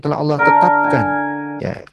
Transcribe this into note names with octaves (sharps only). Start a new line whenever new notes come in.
D3 A#4
G#5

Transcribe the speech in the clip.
telah Allah tetapkan ya